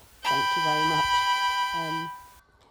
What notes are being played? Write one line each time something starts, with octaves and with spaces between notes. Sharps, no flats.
G5 B5